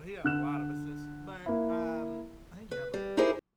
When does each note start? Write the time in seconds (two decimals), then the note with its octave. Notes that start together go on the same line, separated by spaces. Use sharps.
0.24 D3 F#6 E7
1.46 A#3 E4
2.71 B4
2.94 G3
3.17 D#4 E4 G4 G#4 A#4 C5